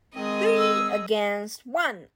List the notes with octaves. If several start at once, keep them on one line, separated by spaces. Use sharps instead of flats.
D#3 G#3 C4 G#4 D#5
E6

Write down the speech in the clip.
Three against one.